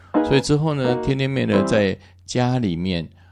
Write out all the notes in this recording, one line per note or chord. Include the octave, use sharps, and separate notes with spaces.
A#3 D#4 G#4 B4
A#3 D#4 F#4
E3 G3 C4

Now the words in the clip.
所以之后呢，天天妹呢在家里面